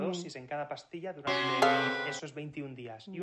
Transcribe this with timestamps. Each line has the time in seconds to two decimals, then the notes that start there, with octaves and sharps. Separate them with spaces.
1.27 C3 C#4 F#4 C6
1.62 C4 G#4 A4 B4 F5